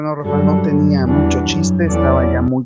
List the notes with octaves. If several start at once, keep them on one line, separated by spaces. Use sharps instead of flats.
F#2 G3 D4 F#4 A4
F#2
E2 E3 G3 D4 F#4
F#2
E2 F#3 C#4 E4 A4 D5